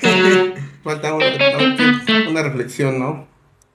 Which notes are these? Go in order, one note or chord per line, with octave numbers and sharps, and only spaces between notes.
F#3
C4
C#4
C4
B3
A3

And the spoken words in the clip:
Falta, a ver qué, una reflexión, ¿no?